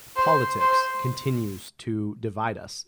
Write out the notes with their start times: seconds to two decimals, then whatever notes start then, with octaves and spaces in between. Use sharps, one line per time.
0.16 C5
0.60 C5